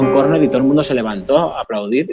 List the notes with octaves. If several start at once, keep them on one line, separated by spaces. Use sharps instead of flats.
G#3 C#4 G4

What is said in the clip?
en córner y todo el mundo se levantó a aplaudir.